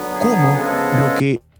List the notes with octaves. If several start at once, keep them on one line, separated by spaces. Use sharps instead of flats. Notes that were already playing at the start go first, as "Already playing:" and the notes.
Already playing: D3 F#3 B3
G#4
C#3 F3 G#3 B3 A4